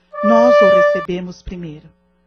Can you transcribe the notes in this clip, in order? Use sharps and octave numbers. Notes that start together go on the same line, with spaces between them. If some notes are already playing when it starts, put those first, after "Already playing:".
D5